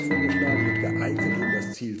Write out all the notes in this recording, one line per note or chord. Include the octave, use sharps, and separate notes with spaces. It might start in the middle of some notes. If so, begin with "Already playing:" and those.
Already playing: D3 C7
F#2 B6
A6
A2 B6
C7
B6
E3
G3 B6
A6